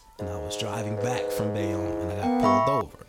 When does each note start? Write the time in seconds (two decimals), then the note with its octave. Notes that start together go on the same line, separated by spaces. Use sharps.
0.19 G#2
0.96 G#2 B4
1.58 E4
2.23 A#3 B3 G5
2.43 E5 B5 C#6